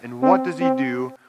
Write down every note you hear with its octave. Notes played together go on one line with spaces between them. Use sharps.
C4
C4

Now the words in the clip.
And what does he do